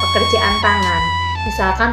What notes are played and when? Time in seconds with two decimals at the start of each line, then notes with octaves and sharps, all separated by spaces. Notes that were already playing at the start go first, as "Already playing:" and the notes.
Already playing: C#6
0.64 B5
1.37 A5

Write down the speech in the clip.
pekerjaan tangan. Misalkan